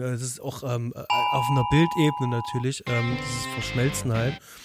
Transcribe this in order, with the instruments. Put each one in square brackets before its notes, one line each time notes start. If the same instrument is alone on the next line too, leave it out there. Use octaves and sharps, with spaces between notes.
[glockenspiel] G#5 A#5 B5 F7
[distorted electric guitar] C4
[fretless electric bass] E1 D3 B3
C3
[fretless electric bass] G#1 [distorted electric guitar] D3 C5
[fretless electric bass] F#1 G2
[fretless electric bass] C#2 A2 D3 [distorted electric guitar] F#2 G5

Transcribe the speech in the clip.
Das ist auch ähm, äh, auf einer Bildebene natürlich, dieses Verschmelzen halt.